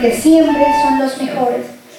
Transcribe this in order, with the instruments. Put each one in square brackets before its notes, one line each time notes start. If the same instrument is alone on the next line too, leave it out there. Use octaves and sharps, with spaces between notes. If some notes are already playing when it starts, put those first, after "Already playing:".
[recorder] A5